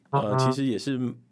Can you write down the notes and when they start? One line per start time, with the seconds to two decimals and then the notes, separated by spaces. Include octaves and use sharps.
0.13 C#3
0.28 C3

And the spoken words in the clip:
呃，其实也是